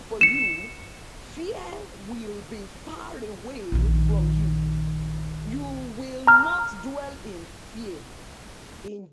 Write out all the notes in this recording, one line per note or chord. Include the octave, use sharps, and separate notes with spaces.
C#7 E7
A#1 D#3
A#5 F6